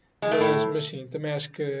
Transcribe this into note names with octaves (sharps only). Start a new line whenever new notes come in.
G#3
A3
A2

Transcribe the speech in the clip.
Mas, mas sim, também acho que